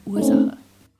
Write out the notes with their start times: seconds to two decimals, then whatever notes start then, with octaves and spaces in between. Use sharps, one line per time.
0.16 D#4
0.19 A3
0.21 C#4
0.24 C4